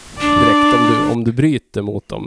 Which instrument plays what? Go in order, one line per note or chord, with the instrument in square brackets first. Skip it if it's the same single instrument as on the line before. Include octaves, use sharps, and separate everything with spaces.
[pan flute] D4 [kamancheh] D5